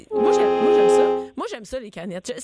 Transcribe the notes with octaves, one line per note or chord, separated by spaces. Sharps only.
F2 C4 G#4